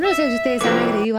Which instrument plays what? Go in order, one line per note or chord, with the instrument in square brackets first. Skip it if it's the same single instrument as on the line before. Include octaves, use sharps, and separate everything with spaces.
[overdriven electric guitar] E5
[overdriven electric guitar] C2 F#2 [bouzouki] E3 G5 [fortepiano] F3 A3 [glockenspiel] D6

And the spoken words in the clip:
no sé si ustedes han agredido